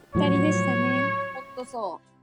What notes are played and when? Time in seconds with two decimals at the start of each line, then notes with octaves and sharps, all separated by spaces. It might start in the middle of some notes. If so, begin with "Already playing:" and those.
0.15 A2 F3 F#3 C#5